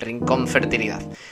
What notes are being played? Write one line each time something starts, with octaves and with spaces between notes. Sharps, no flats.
F2 D#3 B3 D4 F4
D#3 G#3 D4 F4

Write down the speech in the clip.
Rincón Fertilidad.